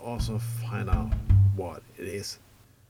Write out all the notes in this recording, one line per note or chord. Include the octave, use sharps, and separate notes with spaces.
A#2
A2
G#2
G2